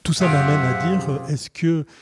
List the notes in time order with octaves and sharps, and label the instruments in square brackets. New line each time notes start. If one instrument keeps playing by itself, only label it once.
[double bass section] F#2 C3 [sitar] F4 G4 G#4 [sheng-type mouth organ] E5 F#5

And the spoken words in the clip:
Tout ça m'amène à dire, est-ce que